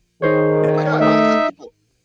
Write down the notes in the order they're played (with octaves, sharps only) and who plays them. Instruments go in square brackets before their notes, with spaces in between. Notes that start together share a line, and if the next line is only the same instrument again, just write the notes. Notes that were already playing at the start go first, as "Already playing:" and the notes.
[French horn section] D#3 [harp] D#4 C5 C#5 [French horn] G#4
[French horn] A3 [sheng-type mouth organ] D#4 E5 [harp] D7